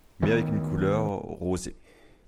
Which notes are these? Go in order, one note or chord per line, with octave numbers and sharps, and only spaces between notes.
D2 D#3 B3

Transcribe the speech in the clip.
mais avec une couleur rosée.